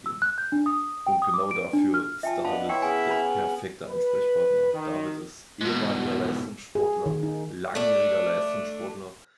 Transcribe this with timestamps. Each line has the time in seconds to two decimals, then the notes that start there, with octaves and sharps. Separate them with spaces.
0.06 E6
0.22 F#6
0.38 G6
0.52 D4
0.66 D#6
1.07 G5
1.22 D#6
1.34 D6
1.51 D7
1.73 D4
1.94 F6
2.23 C#4 F4 E5 G5 A5
2.45 B3 D4 D#5 F5 A5 B5
2.69 E4 B4 C#5 E5 F#5 G5 C6 C#6
2.82 B3 C#4 G#4 G#5
3.07 G#5 A#5 B5
3.87 B4
4.73 D#3
5.61 G#2 B2
6.75 G#4
7.06 D#3
7.23 D#4
7.75 A3 D4